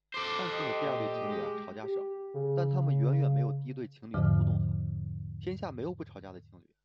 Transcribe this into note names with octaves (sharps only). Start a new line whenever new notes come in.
A4 C5 D6
G4 D#5
A#2
G#3
G4
C#3
E2 G#2 D3 F3